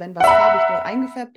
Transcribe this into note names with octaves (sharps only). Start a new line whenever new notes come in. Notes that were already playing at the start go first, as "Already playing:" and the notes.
E5 F#5 A#5 B5